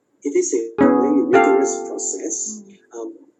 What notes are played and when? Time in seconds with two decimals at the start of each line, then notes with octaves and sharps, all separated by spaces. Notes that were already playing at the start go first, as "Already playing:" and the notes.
0.78 B3 C#4 G#4
1.33 F4 G4 A4 F5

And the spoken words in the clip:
it is a very rigorous process. Um,